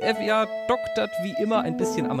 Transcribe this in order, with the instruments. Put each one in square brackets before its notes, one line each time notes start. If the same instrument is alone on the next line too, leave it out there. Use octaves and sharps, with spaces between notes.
[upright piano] A3 [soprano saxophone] F#5
[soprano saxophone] E5
C#5
E5
[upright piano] B3
A3
B3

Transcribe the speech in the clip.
FIA doktert wie immer ein bisschen am